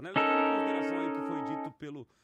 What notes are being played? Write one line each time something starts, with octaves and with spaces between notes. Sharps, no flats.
C#4 D#4 A4 A#4